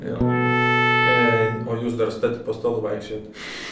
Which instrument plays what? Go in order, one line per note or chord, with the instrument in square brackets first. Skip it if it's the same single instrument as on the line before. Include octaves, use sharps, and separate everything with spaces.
[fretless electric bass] B2 [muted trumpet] A4